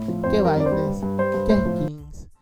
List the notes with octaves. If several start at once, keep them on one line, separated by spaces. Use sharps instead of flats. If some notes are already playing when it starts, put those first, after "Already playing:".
Already playing: A2
F3
F2 C5
G3
A#4
F2 D5
C5
G3
G2
G2
G3 C5
G2
A2 C5
F3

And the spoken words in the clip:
¿Qué bailes? ¿Qué skins?